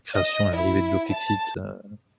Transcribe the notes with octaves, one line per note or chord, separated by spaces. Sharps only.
D#5
E4
A5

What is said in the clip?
création et l'arrivée de Joe Fixit euh,